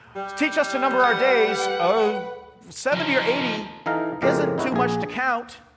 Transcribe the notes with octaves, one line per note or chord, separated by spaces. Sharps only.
G3
B4 F#5
F3 D#4
E3 D#4 A4 F5 A#5
F2 A2 C#3 G#3 G4 A#4
D#4 E4 F#4
A#1 G#4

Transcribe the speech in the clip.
Teach us to number our days. Uh, 70 or 80 isn't too much to count.